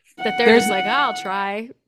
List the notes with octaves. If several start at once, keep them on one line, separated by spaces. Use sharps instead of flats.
F#5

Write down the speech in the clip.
That they're There's- just like i'll try